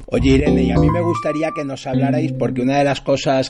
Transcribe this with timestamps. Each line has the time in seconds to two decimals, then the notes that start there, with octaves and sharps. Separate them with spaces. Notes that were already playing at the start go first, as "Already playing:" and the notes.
0.17 G#1 D2
0.46 C#2 F3 B3 C#4 G4
0.75 G#1 D#2 D4 F4 B4
0.88 A2 B5 C6
1.15 D6
1.93 C3 B3 C4